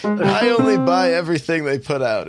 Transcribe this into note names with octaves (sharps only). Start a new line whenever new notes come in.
G#3
G3
B3
C4